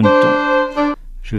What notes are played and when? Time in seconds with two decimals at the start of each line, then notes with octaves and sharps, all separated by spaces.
0.04 D4 C5
0.76 D4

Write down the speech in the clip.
une tombe. Je